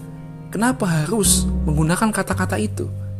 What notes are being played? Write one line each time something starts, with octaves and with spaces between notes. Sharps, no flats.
C2 F#3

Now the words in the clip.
kenapa harus menggunakan kata-kata itu